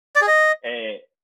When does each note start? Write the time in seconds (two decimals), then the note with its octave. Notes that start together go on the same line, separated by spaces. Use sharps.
0.16 D5
0.22 G#4
0.27 D#5